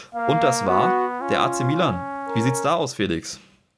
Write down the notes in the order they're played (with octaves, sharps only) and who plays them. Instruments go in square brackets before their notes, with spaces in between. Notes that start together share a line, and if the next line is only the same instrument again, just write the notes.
[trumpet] A#3 [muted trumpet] F5
[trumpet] B3 [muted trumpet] F#4
[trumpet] C#4 [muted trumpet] F4
[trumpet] C#4
[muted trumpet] A#4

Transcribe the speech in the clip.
Und das war der AC Milan. Wie sieht's da aus, Felix?